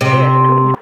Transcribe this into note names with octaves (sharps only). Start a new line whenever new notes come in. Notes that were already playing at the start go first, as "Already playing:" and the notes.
C3